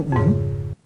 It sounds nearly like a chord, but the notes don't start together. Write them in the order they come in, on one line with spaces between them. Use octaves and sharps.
F2 G#2 C#3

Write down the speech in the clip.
Угу.